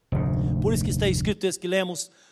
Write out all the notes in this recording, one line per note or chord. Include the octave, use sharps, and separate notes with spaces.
F1 D2 G#2